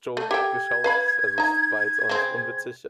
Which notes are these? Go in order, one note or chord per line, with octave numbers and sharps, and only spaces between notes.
A3
G4 A4 G5 G#6
B4 F5 B5
D#4 A#5
C#3 C4